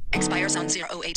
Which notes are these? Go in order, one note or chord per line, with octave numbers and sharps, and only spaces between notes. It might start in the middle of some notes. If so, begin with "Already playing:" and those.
D3 F#3 A3 B3 D#4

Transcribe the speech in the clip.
Expires on 08